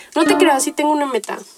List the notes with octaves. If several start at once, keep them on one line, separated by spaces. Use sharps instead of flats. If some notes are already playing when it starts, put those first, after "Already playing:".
D4 F4 D#5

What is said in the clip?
No te creas, sí tengo una meta,